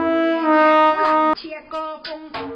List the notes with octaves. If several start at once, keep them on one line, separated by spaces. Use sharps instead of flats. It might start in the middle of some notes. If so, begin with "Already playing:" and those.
Already playing: E4
D#4
D#4